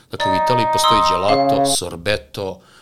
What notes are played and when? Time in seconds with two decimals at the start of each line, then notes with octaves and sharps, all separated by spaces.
0.20 D#4 D5
0.84 C6 D#6 E6
1.29 C#3 F5